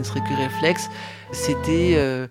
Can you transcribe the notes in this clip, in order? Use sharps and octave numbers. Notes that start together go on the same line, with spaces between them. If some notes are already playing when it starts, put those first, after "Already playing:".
Already playing: G#2 F3 G#3
A4
E2 C3 E3 A3 C4 B4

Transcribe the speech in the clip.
ne serait que réflexe, c'était